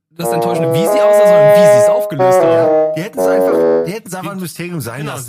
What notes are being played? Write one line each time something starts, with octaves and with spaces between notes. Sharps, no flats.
A#2
E3
G#3
F#3
E3
D#3
F#2
E2